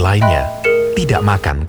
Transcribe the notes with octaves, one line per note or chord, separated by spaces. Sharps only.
D#5 E5 G5 B5 C6 F#6
G#4 A#4 C#7 E7
G#4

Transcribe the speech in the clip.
lainnya, tidak makan